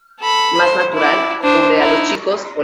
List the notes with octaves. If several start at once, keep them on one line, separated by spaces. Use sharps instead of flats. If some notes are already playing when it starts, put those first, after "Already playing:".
A4 B5
C5
E4 D5
D4 C5
D#4 E4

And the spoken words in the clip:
más natural, donde a los chicos